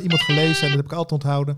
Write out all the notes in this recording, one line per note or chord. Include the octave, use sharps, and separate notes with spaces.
F5
B5
G4